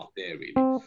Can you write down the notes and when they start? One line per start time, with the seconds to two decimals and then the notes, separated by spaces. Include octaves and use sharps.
0.56 C4